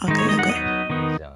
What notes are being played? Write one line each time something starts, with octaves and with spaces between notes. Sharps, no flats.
D#3 G#3 D#4
C#5
D#5
F#5
F#3 B3 D#4 D#5
D#3 B3 D#4